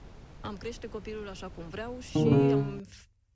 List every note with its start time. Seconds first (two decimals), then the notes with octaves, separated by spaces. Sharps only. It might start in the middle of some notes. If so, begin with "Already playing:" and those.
2.15 D#3
2.21 A#2
2.26 D3
2.32 C#3